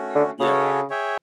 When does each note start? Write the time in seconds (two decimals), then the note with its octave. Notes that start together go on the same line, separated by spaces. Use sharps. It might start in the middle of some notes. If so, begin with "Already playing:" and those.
Already playing: A3 C#4 F#4
0.15 D3
0.40 C#3 C#4 F#4 A4 C#5
0.90 G#4 C#5 E5 G5